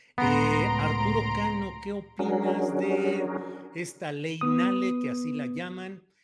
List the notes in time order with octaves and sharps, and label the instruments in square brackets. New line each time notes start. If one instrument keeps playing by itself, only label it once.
[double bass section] C#2 A2 [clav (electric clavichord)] B3 [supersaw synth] A#5 C6 D7
[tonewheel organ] F#3 C#4 D4 F#4 G#4 A#4
[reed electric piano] B3 D#6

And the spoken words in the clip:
Eh, Arturo Cano, ¿qué opinas de esta ley Nale, que así la llaman?